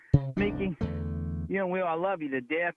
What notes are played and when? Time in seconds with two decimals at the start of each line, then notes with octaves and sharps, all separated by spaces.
0.13 C3
0.37 E1 C2 G#2 D4
0.81 E2 D3 A3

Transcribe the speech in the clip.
Mickey, you know, Will, I love you to death.